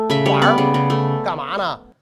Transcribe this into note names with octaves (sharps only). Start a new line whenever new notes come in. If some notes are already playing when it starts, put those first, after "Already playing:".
Already playing: A3
C#3 E5
G3 C#5
B3 D5
C#3
C#3
A3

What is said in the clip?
玩儿。干嘛呢？